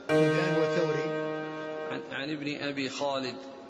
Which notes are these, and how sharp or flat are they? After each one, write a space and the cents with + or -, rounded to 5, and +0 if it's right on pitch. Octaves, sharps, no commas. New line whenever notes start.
D#3 -5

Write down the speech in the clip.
سفيان هو الثوري. عن, عن ابن أبي خالد.